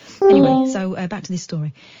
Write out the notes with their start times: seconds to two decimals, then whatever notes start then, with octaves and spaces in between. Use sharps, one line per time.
0.22 G4
0.32 C#4
0.43 C4